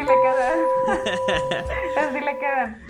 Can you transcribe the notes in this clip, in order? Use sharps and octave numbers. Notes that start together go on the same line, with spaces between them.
C5 B5